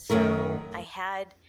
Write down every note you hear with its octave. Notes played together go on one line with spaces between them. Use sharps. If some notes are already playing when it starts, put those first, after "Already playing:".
F#2 D#3 A3 A#4